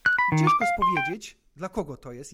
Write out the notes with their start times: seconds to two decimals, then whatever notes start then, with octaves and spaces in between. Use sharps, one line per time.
0.06 F#6
0.18 B5
0.32 D#3
0.47 D6
0.61 F5
0.82 C6
0.97 G5